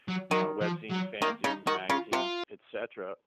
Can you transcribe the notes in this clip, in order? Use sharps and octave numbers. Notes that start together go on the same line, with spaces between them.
F#3
D#3 F#3
F3
F#3
D#3 A#3
C#3 D#4
D#3 F#4
C#3 F4
C3 F4